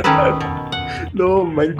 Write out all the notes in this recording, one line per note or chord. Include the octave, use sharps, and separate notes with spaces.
D#3 C#4 D#4 A4 B4
B2
F#5